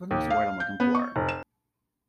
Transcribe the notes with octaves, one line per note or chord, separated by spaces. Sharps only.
D#2
F5
G6
B3
C#6
F1
E7